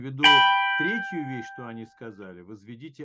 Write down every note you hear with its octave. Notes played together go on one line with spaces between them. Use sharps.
G5 B5